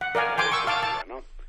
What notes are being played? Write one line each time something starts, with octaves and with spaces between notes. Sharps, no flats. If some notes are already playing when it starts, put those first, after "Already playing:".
F#5
A#4 D5 F5 G#5
G5 G#5 C6 D6
C#6 E6
F5 A5 D6
A5